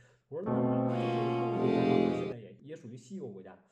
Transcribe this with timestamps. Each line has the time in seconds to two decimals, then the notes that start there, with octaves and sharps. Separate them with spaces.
0.46 B2 A3 C4
0.91 A#3 C#4 F4
1.56 F1 G#3 G4